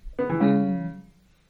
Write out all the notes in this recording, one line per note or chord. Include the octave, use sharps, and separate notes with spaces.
B3
E3
C#3